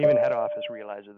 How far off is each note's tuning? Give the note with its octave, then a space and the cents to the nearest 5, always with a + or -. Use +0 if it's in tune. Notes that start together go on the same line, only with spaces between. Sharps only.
D5 +25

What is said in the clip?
even head office realizes